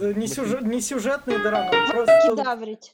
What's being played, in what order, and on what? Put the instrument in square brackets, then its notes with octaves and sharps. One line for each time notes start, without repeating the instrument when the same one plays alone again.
[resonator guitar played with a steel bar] G#4
F#5
A#4
E5